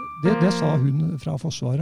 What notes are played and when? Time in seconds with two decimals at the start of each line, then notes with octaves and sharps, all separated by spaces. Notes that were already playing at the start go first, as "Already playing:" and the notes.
Already playing: D6
0.25 F3 A#3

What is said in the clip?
det, det, sa hun fra Forsvaret.